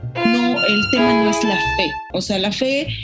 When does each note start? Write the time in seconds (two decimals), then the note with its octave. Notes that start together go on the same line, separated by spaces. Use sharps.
0.16 F4
0.56 F6
0.95 E4 G#4
1.43 A5